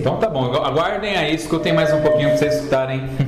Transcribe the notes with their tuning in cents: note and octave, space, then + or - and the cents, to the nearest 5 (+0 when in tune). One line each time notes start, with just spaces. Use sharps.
D#5 -40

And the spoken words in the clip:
Então tá bom, aguardem aí, escutem mais um pouquinho pra vocês escutarem